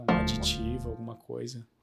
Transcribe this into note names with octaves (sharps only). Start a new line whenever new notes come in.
D#1 D2 F3 A3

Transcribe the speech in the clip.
Um aditivo, alguma coisa.